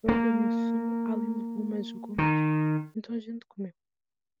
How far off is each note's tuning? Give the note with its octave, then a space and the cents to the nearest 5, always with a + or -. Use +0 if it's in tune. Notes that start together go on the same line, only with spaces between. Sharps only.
A#3 -15
D#3 -15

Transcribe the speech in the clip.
Ele levou o meu sumo, a Aline levou umas gomas, então a gente comeu.